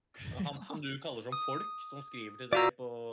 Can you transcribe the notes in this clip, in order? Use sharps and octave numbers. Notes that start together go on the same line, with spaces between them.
D#6
F4 F#4 D5 F5 A#5 E6